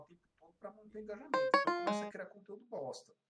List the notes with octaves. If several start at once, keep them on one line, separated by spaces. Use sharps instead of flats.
C5
C#5
F4
G#3